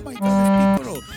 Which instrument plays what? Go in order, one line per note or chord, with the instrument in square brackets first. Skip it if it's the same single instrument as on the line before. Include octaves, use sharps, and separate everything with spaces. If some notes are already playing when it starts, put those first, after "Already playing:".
[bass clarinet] G3